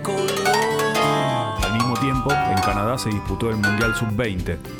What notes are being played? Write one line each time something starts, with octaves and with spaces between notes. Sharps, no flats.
C#5
D#5
F#5
A#5
B5
C#5
C#4 F4 G#4 D#5
F5
C#6
D#6
C#4 F#4 F6
C#6
D#6
A#3 F4 G#4 F#6
F6